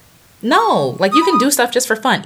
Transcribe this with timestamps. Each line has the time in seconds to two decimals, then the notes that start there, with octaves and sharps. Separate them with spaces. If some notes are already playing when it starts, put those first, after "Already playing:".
0.52 C#6
1.12 D#6
1.21 B5
1.32 D#6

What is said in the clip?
No, like you can do stuff just for fun.